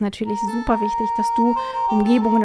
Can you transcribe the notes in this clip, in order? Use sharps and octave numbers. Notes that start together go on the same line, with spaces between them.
A#4
A4
A#4
A#4
C5
A#4
G4
A4
A#4